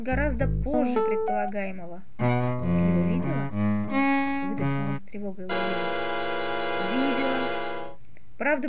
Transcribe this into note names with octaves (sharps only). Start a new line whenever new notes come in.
A#1
G#1
B3
A4
F#5
B2
F2
C#3
G#2
C#4
C#3
A#2 E3 G#4 B4 C#5 F5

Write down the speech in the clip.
гораздо позже предполагаемого. «Ты его видела?»— выдохнула с тревогой Лейлин. «Видела. Правда,